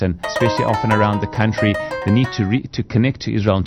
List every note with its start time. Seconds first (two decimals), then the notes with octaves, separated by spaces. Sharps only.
0.23 A3 D#5
0.36 D#5
0.40 C5
0.45 D#4
0.57 B4
0.68 F#3
0.73 A4
0.91 G3 B4
1.13 D#4
1.35 B2
1.57 C4 D#5
1.74 D#5
1.80 D#4
1.91 C5
2.02 F#3
2.08 C5
2.24 F#3 F#4